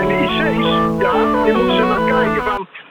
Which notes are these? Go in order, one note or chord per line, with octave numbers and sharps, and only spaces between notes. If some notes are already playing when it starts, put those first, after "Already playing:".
Already playing: D3 F#3 E4
E3 A3 F#4
A4
D5
B4
D5
B4
A3 D4 A4
D5
B4
A4
F#3 B3 F#4
E4
F#4
E3 A3 B4
B4
D4
B3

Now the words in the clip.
En de IC's, ja, die moeten ze naar kijken van